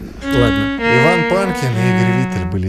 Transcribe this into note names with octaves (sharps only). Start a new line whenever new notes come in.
C#4
A#3
B3
F#3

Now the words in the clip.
Ладно. Иван Панкин и Игорь Виттель были